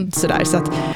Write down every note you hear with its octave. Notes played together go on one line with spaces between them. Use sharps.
D#3
F3
D3
C3